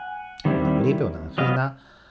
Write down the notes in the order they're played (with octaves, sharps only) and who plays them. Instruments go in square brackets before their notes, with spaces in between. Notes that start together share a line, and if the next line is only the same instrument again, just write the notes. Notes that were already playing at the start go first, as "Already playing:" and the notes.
Already playing: [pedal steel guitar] F#5 G#5
D#3 G3 C4 E4
F#3 B3 D#5 F5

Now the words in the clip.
Una gripe, una angina,